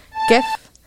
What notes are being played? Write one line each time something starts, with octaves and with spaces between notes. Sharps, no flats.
A5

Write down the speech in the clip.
kehv,